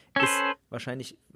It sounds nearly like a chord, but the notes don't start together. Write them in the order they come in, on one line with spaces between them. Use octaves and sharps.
C#4 A4 C5 B4